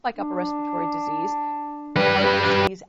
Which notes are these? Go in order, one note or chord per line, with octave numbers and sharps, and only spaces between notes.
D4
G3 B4